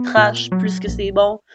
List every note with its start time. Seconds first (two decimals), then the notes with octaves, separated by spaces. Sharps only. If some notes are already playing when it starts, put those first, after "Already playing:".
Already playing: B3
0.17 A#2
0.52 F#3
0.87 A#1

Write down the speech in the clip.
trash, plus que c'est bon,